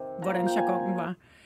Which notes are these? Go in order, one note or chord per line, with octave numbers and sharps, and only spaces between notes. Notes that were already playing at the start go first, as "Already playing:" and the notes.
Already playing: C3 D#3
A#2 F3 A#5
G5
G#5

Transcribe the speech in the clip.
hvordan jargonen var